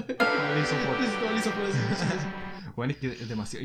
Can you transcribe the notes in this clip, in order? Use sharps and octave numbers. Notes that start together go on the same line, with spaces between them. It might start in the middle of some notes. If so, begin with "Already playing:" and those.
F#3 G3 D4 G4 A4 B4 F5